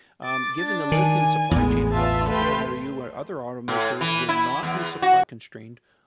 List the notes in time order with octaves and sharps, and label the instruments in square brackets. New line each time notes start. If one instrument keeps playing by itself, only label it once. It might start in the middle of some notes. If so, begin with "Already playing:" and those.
[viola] D6 [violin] A6
[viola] D4
[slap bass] D#3 [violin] G#5
[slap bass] A1 E2 [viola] G#3 B3
[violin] F4 B4 [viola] E5 A5
[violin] A3 G4 [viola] B4 C6
[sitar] A2
E3
E4
E2
F#4